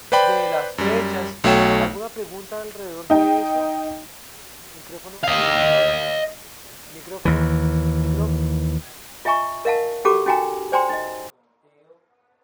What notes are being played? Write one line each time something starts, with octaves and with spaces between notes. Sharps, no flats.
B4 C5 D5 G5 B5
F#2 G3
B1 A3 F#4 C#5 G5 E7
D#4 G5
D#5 F5
D#2 E3
F4 D#5 E5 G#5 A#5 C#6
A#4 D#5 F5 F#5 A5
C#4 F#4 G4 A4 A#5 D6
C#4 D#4 F#4 G5 G#5 A#5
C5 D5 G5 G#5 A#5 C6
D#4 D#5